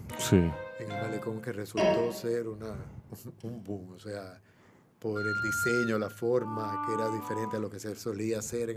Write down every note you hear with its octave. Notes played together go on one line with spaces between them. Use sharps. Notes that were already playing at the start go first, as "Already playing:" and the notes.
B3 D#4
C5
C2 F2 C5 F5
F#3 A3 D#4 E4
F6
D4
B3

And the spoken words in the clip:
Sí. En el malecón que resultó ser una, un boom, o sea, por el diseño, la forma, que era diferente a lo que se solía hacer en